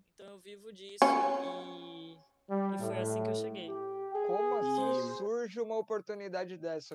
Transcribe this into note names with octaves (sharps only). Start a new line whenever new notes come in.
C#4
G3
A2
G4
G#4
C5